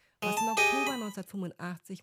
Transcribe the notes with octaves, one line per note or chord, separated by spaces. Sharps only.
G#3
A5
G4 G#4 D#5
B5